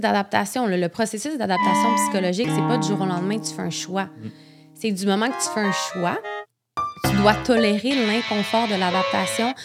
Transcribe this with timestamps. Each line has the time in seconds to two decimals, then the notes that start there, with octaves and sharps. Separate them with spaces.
1.56 G#3 D4 B5
2.44 D#3 C#4
5.30 F4 G4 G#5 C6
5.44 D#4 F4
5.63 C#5 D#5 G5 A#5 C6
5.90 D5 E5 D#6
6.23 G#4 D#5 F5
6.77 D6
7.04 C2
7.57 D5
7.92 A3 E4
8.91 C5 C#5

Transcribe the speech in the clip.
d'adaptation. Le, processus d'adaptation psychologique, c'est pas du jour au lendemain que tu fais un choix. Mm. C'est du moment que tu fais un choix, tu dois tolérer l'inconfort de l'adaptation.